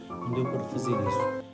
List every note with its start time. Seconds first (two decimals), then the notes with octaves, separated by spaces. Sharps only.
0.10 F2 D6
0.21 C#6
0.31 F2 C6
0.45 C#5 C#6
0.51 G#3
0.72 C3
0.85 D6
0.92 C4 C#5 C#6
1.06 B4 B5
1.13 C4
1.20 C5 C6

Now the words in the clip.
não deu para fazer isso.